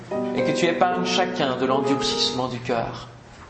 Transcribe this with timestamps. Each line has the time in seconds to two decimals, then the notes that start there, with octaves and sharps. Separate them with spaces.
0.11 B2 G3 D#5
0.38 C5
0.91 B2 F#3 A3
1.71 B2 G#3 A4
1.83 G#4
1.97 A4
2.11 A#4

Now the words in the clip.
Et que tu épargnes chacun de l'endurcissement du cœur.